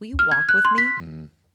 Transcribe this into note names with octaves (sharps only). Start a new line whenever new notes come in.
F6
G#6
F#6
C6
B6